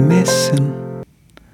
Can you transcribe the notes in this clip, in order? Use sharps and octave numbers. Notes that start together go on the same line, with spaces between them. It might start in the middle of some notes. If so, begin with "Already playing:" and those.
Already playing: C3 F3 A3
A#4
C5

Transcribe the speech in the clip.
messen.